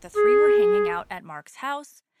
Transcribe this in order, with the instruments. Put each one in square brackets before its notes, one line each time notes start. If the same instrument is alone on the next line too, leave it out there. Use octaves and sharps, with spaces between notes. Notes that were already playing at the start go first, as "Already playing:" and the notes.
[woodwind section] G#4